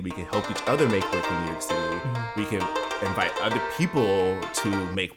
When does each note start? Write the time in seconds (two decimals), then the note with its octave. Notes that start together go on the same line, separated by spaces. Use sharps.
0.10 D#3
0.33 G3 C4
0.44 D4
0.55 D3 D4
0.67 C4
0.78 G3 D4
0.90 D4
1.01 D#3 F4 A4
1.12 A4 C5
1.23 D#3 G4 A#4
1.47 C3
1.69 F3 A4 C5
1.92 C3
2.15 A#3
2.38 D#3
2.60 D#3 G4 A#4
2.75 A4 C5
2.83 C3
2.91 G4 A#4
3.05 F3 G4 A#4
3.21 G4 A#4
3.29 D3
3.36 A4 C5
3.51 A3 G4 A#4
3.74 D3
3.97 A3
4.19 D#3
4.42 G3 F4 A4
4.57 G4 A#4
4.65 D#3
4.73 G4 A#4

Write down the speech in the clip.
We can help each other make work in New York City. Mm-hmm. We can invite other people to make